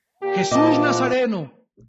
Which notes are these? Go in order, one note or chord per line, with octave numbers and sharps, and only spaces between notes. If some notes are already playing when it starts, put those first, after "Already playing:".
A#2 G4
E2 A#2 E3 F3 D#5 A5 D6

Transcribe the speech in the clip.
Jesús Nazareno,